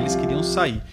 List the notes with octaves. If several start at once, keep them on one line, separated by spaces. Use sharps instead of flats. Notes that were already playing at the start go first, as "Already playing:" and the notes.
Already playing: C2 C3 F3 F4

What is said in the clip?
eles queriam sair.